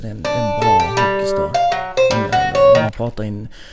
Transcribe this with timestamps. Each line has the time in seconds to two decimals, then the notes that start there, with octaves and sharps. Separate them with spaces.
0.25 D4
0.62 A4
0.80 G4
0.97 G3
1.54 F5
1.72 F#3
1.97 C5
2.11 G3
2.32 F#4
2.55 C#5
2.75 D#3